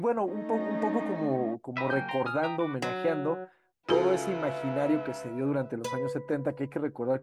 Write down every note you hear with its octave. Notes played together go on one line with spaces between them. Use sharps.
A3 C#4 D#4
D#4 G4 B4 E5
F#3 A#3 G5 G#5 G6
G5 A#5 C6
G#5 D#6 F6
E5 G5 A#5 D#6
F#4 B4 D6
F#3
C#2 C#3 F4 F#4 A4 B4 E5
B4